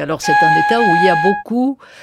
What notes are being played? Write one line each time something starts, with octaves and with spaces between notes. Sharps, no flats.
G#5
G#5